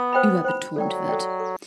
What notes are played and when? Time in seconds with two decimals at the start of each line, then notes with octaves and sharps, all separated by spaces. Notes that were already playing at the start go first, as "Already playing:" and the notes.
Already playing: B3
0.13 C5 G5 B5
0.44 C5 G5 B5
0.76 F#3 A4 D5 G5
1.08 A4 D5 G5
1.40 A4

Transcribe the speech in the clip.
überbetont wird.